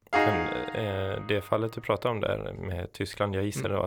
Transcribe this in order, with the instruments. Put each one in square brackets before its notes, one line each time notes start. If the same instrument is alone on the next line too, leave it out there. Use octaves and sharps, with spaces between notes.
[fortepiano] D#4 F#4 G#4 F5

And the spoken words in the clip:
Men, eh, det fallet du pratade om där med Tyskland, jag gissade mm.